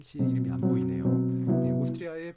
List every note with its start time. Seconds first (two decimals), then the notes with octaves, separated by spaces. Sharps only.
0.19 B2 F#3 C4
0.62 B2 F#3 C4
1.04 B2 F#3 C4
1.47 C3 F#3 B3 E4